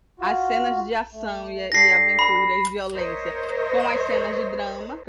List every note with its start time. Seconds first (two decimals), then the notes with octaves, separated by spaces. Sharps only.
0.20 F4 F#4
1.13 A3
1.72 D4 G4 A4 A#6 C7
2.19 B5
2.93 A#4 C5 C#5 D#5 E5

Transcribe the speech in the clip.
as cenas de ação e, e aventura e violência com as cenas de drama, que